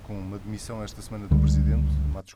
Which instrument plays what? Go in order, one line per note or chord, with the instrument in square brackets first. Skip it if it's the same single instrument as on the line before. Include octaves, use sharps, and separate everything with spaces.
[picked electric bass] C#2 D3 G3